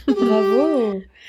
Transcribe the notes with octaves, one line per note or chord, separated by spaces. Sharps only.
G#4
G4